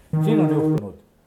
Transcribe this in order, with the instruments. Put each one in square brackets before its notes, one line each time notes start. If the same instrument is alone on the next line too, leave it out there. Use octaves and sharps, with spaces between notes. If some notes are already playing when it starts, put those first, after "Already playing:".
[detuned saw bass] D#3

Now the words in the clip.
siin on juhtunud,